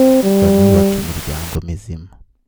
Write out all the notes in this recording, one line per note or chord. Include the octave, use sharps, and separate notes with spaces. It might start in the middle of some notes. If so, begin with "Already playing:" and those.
Already playing: C4
G3